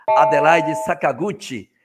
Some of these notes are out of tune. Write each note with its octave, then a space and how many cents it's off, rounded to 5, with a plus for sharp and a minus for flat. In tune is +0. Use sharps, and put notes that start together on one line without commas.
D#5 +40 A5 +0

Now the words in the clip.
Adelaide Sakaguchi.